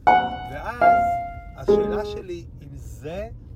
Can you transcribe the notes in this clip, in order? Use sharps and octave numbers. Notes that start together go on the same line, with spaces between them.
F#5
F5
G#3